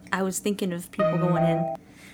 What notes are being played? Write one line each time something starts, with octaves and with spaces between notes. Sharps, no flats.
E3 D#5
E5 G5